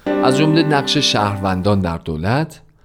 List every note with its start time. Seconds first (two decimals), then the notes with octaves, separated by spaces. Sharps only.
0.06 G3 C4 D4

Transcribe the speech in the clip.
از جمله نقش شهروندان در دولت